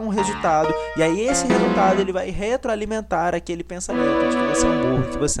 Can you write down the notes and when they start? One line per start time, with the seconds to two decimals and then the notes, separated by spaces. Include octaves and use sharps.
0.18 D2 A#5
0.64 A#4 D#5 A#5
1.28 F3 C#4 F5
1.50 F3 F#3 G#3 B3 E4 F4
3.89 B3 E4 C#5 D5